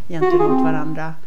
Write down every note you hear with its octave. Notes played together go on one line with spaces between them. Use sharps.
F#4
F4
G#4
C4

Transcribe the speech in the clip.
gentemot varandra.